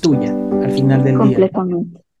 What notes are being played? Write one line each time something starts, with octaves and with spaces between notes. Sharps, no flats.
G3 B3 D4 G4
G3 B3 D4 G4
G3 B3 D4 G4